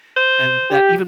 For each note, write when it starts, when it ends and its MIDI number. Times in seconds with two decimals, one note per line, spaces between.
0.16 0.72 72
0.70 0.95 67